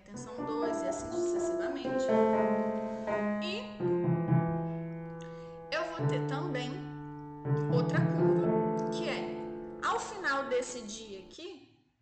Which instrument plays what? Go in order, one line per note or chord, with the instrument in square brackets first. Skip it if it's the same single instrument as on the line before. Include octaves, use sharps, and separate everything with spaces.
[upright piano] B3
D4
E4
E4
F4
E4
C4
A3
G#3
G#3
F3
E3
E3
D3
D3
E3
E3
F3
A3